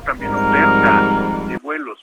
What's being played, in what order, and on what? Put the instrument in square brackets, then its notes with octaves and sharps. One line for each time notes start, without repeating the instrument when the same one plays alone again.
[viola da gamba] F2 G#2 G3 [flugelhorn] A#4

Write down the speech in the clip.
también oferta de vuelos,